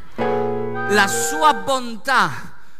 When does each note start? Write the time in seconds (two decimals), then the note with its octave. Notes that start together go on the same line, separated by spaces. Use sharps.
0.18 A#2 G#4 A4 B4 C#5 F#5
0.75 G5 D#6
1.11 A#4